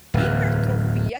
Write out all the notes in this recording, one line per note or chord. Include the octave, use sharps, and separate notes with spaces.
D1 E2